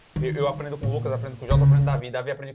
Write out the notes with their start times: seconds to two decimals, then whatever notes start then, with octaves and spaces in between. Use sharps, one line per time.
0.16 D#3
0.83 A#2
1.51 C#3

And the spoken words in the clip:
eu, aprendo com o Lucas, aprendo com o Jota, aprendo com o Davi, Davi aprende